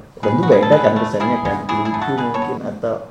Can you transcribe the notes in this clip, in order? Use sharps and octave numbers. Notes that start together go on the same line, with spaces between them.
D#3 G#4 B4
F#4
G#3 B3 G#4
A4
B2 G#4 B4
A3
D#3 E4 G#4
G#3 B3
E3 E4 G#4
E4 G#4
A3
F#4 A4
B2 G#4 B4
A4 C#5
B3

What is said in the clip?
tentu beda kan kesannya kan lucu mungkin atau